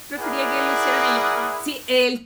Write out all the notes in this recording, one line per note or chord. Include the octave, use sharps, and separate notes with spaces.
E4 G#4 A#4 C5 D5 F#5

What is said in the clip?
prefería que lo hicieran ellos. Sí, el